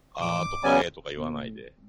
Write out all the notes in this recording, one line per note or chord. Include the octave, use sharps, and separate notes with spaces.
D6
C#3 F#3 B3 C#4 D5 G#5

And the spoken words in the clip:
あーとかえーとか言わないで。